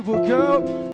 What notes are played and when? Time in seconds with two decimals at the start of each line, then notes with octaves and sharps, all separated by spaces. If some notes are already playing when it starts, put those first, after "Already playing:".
0.12 F3 E5
0.38 E4
0.62 C4